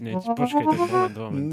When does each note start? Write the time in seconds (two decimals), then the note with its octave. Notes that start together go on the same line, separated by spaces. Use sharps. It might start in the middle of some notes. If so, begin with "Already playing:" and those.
0.12 F#3
0.26 A#3
0.39 B3
0.53 D4
0.65 D#4
0.78 F4
0.92 F#4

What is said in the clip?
Hneď. Počkaj, tak moment, moment.